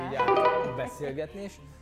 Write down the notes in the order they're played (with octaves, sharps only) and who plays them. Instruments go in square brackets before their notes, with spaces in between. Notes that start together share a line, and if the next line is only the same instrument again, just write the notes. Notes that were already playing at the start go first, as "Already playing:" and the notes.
[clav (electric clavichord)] B4
G4
D#5
B4